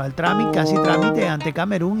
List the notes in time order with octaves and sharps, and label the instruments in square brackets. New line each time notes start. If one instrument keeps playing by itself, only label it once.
[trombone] D#3 [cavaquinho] G#4
[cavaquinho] D#5
D5
C5
A#4
C5
D#4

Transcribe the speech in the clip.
al trámite, casi trámite ante Camerún